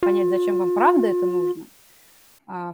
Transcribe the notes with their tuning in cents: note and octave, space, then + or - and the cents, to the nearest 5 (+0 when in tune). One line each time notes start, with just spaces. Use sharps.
F4 +35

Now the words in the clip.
понять, зачем вам правда это нужно. А